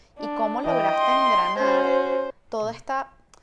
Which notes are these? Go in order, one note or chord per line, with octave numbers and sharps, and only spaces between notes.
D4
E3 D#5 G5
C6
C#4 F#4 C5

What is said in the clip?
y cómo lograste engranar toda esta